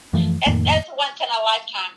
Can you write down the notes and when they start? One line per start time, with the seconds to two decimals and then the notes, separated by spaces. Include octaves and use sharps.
0.13 F#2 E3 F3 A3
0.46 F2 A2 D#3 A#3